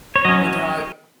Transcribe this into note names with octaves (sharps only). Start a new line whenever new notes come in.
C#5
F#3 C#4 D#5